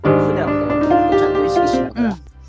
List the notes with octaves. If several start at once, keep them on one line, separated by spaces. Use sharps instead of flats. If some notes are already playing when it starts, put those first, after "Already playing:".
G#2 D#3 G3 D4
D4
D4
D#4
F4
G4
G4
F4
C4